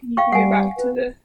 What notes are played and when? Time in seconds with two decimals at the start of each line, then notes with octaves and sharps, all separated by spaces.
0.17 F5 G5 C#6
0.32 G3 F#5 G#5
0.77 B4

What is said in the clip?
you can go back to the